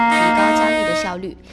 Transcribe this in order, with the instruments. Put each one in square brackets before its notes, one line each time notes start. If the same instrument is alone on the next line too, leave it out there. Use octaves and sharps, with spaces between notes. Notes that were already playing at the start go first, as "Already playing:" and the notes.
Already playing: [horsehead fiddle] A#3
[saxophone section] D#4
D#4